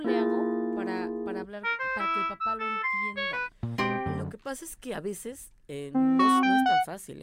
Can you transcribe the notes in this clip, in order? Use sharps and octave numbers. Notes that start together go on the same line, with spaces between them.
A#3 E4 F4 G#4 A6
A#4
C5
E4
E6
A4
C6
C#5
B4
A#2
B2 G#3 C4 G4 G5
F#2 D3
C4
F#4
G5
F#5